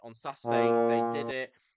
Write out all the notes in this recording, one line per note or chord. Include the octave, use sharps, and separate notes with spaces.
A#2